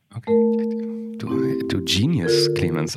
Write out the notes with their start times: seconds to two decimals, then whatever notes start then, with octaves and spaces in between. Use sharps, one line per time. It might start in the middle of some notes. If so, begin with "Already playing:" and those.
0.27 A3 A#4
1.27 C4 E4 G4
2.23 D3 F4 A4 A#4 G#6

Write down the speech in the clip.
okay. Du, du Genius, Clemens.